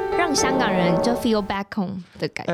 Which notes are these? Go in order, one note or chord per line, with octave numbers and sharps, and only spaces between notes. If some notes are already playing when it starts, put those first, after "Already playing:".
Already playing: F#4 G4 A4
G4 A4
D#2 D#3 F#3 A3 G4 A4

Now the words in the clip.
让香港人就 feel back home 的感觉。